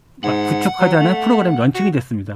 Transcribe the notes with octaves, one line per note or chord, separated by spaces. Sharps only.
G#2 F#5
F#3
A3
F#4